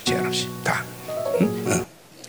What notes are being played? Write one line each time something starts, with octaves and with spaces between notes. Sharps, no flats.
B2 F#3 F#4
F#4
D#5
E5
C#5
A#4
A#2 F#3 G#4
F#4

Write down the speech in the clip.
제한 없이. 다. 응? 어.